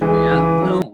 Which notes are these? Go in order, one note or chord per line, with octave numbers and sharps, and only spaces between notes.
C#2 E3 G#3
C#3 E3
F#3